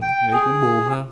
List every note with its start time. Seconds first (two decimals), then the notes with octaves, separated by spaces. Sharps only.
0.02 G5
0.32 G#4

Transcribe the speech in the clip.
nghĩ cũng buồn ha.